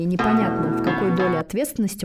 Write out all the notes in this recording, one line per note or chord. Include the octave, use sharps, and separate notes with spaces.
B2 A3
E2
E2
B2 D#3
B3
B2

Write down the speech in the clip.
и непонятно, в какой доле ответственности